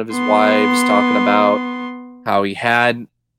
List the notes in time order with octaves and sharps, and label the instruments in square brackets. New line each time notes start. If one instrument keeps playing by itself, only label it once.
[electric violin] B3 C6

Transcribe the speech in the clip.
of his wives talking about how he had